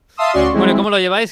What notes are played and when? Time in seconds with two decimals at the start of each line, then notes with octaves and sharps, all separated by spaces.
0.17 E5 F5 A5 C6 D#6 E6
0.32 D2 C#4 F#4 D5 C6 C#6
0.53 G3 G#3 C4 E4